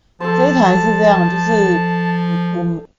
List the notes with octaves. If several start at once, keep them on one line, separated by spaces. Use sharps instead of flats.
F3 A4 C5 A5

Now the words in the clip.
这一台是这样，就是嗯，我们。